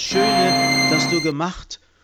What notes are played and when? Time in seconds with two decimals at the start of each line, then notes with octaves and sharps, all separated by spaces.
0.11 F2 C#3 F4 C7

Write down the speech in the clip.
Schöne, das du gemacht,